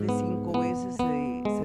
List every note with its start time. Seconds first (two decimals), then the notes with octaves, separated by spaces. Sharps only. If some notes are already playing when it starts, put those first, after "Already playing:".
Already playing: G#2
0.09 B3
0.54 B3
0.99 B3
1.45 G#3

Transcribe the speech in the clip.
de cinco veces se, se